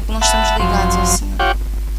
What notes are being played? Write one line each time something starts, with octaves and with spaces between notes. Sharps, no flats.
E5 F#5 A5 B5
F#2 F3 C6
F4 G4 C#5 F#5 G5 D6